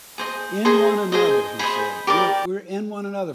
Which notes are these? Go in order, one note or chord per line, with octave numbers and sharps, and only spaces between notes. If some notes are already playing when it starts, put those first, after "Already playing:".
G#4 C5 D#5
G#4 C5 D#5 C6
G#4 C5 D#5
G#4 C5 D#5 B5
G4 A#4 D5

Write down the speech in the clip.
In one another, he said. We're, we're in one another.